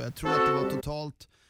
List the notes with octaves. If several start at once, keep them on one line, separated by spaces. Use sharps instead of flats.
C4 F#4 A4
G3